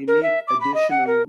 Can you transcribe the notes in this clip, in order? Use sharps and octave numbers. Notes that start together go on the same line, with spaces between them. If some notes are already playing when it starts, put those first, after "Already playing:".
A#4
E5
D6
B5
D#5
F#5
A#4